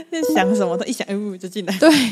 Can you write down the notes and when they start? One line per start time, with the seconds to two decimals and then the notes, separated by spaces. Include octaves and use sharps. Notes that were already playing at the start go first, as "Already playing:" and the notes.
0.23 B4
0.29 D#4
0.35 F#5
0.42 B4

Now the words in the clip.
在想什么，他一想，哎，就进来，对